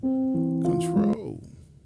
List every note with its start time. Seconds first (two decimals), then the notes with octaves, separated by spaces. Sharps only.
0.03 C4
0.34 E3
0.65 F4
0.96 G#3